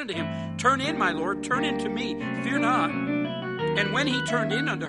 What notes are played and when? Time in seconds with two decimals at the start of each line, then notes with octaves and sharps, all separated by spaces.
0.13 G2 E3 A3 C4 E4
0.82 D2 D3 G3 A#3
1.51 D2 D3 G3 A#3
2.20 C2 A#2 F#3 A3 C4 C#4
2.37 C#4
2.55 D4
2.72 D4
2.89 C2 A#2 F#3 A3 C4 C#4
3.07 D4
3.25 E4
3.42 F#4
3.58 D#2 D#3 F#3 A#3 C#4 A#4
3.76 B4
3.94 C5
4.11 B4
4.28 D#2 D#3 F#3 A#3 C#4 E5
4.51 F#5